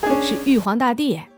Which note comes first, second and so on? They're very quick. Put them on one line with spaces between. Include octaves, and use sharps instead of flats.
G#4 D4 C#4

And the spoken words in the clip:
：“是玉皇大帝，